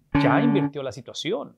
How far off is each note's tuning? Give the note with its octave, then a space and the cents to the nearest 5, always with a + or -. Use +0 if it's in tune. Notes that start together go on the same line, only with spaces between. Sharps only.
D3 +0 C#4 +35